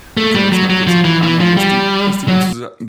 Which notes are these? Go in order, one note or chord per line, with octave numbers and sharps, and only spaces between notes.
A3
G3
F#3
F#3
F3
E3
E3
F3
G3
F#3